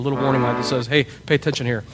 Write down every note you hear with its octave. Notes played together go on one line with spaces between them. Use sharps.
B2 A3 D4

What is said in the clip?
A little warning light that says, hey, pay attention here.